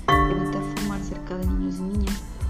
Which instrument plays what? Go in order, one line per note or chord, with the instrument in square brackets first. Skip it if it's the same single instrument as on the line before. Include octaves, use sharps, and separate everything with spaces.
[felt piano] D3 A6 B6 [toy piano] G4 F5 C#6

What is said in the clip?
Evitar fumar cerca de niños y niñas.